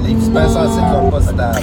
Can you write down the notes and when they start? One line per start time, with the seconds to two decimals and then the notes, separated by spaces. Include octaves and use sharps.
0.33 G4
0.59 G4
0.83 F3 F5 F#5